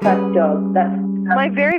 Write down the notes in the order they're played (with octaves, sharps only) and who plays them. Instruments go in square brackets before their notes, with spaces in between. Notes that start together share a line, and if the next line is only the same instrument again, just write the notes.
[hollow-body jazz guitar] G3 C#4 G#4 B4